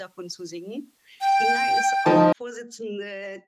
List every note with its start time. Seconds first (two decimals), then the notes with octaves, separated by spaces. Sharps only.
1.21 G5
2.06 F3 D#4 A5